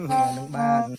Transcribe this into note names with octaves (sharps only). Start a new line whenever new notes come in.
C4
A#3